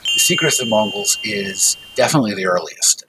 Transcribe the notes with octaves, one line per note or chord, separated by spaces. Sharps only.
F7 G7